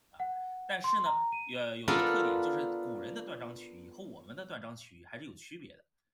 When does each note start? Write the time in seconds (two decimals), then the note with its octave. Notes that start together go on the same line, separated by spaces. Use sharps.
0.20 F#5
0.84 C6
1.06 A#5
1.32 D#7
1.88 B3 D4 F4 A4 A#4